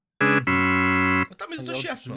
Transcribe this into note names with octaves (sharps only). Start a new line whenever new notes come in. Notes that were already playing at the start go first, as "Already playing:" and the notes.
C#3 G#3 D4 G#4 B4 E6
F#2 C#4 B5 C6 E6